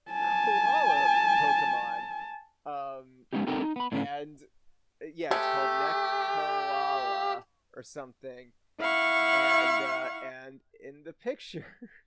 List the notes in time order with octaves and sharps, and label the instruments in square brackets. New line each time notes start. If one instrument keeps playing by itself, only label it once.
[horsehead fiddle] G#5 A5
[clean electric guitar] G#3 B3 C#4 D#4 G4
B3 C4 D#4 G4 A4 A#4
D#4
B3 B5
A2 D3 B3 C#4
[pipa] C3 G#3 A3 [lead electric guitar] G4
[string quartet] E4 F5 F#5 C#6